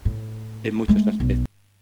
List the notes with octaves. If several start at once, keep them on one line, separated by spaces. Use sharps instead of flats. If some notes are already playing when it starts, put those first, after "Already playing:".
A2
G#3 A3
B1